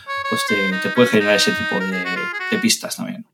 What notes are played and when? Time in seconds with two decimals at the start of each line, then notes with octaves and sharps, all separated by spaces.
0.08 C#5
0.24 C#5
0.48 C5
0.71 D#4
0.95 C#4
1.20 D#4
1.80 A#4
1.92 G#4
2.05 F#4
2.16 F4
2.33 G#4
2.40 F#4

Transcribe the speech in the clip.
Pues te, te puede generar ese tipo de, de pistas también.